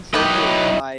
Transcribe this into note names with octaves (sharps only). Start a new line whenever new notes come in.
D#3 F#3 E4 G4 B4 D#5